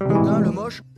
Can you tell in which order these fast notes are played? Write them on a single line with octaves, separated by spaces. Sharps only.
G3 C3 G#3 E3 A2